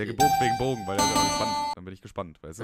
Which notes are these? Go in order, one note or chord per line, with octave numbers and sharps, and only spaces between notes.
G5
D4
D4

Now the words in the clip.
Ja, gebogt wegen Bogen, weil er ist immer gespannt. Dann bin ich gespannt, weißt du?